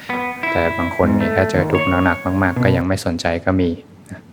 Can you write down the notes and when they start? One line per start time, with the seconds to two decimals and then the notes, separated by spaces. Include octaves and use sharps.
0.10 B3
0.43 E4
1.03 G#2
1.21 A3
1.54 D#2
1.75 C#5
2.56 B2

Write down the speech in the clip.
แต่บางคนนี่ถ้าเจอทุกข์หนักๆมาก ๆ ก็ยังไม่สนใจก็มี